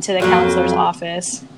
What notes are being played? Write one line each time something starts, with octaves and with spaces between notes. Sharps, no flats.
F2 F#3 A#3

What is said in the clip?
to the counselor's office